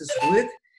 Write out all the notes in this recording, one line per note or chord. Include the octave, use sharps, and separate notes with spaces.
D5
C5
A5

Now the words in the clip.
es ruhig.